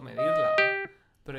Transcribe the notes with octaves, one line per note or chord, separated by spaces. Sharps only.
D#5
G4